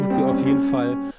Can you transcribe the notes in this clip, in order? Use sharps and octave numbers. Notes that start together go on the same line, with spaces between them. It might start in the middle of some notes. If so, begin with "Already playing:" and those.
Already playing: G3
C4
C#4
C#4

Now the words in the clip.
wird sie auf jeden Fall